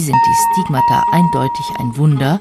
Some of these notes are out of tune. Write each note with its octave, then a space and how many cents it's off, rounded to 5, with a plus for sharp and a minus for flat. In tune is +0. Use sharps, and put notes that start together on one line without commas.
A#5 -15
A#5 +25